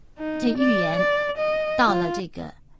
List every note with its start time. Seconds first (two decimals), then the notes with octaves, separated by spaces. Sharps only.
0.19 D#4
0.57 D5
0.97 D5
1.38 D#5
1.87 F4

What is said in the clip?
这预言到了这个